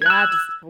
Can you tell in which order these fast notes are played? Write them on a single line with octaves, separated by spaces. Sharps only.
G#6 F#6 E6